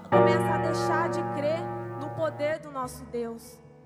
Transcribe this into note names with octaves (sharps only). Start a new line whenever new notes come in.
A#2 F#3 A#4 D5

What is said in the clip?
começa a deixar de crer no poder do nosso Deus.